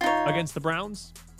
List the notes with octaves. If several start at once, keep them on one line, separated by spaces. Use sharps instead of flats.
D#4 F4 C#5